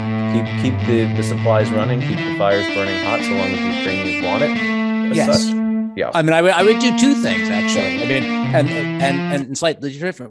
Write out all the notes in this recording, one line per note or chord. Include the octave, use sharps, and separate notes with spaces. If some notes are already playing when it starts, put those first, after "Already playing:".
Already playing: A2
A2
G2
A2
A2
A2
A2
A#2
C3
D3
F3
E3
E4
D4
E4
D4
A#3
C4
A#3
C4
D4
D4
C4
A#3
A3
A#3
A3
A3
C4
D4
A#3
C3
E3
F3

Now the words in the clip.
Keep keep the the supplies running, keep the fires burning hot, so long as the Ukrainians want it. as Yes. such. Yeah. I mean, I would, I would do two things actually. I mean, and and and slightly different.